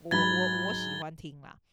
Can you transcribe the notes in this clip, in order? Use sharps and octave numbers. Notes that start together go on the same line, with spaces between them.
G#2 F#3 B5 G#6 A6 G7